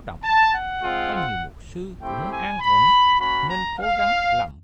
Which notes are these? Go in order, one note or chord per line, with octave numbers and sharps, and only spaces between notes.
A5
F#5
G#3 C4 F4
F#5
A3 C4 E4 G4 G5
G#5
B5
A#3 C#4 F#4 B5
A#5
F5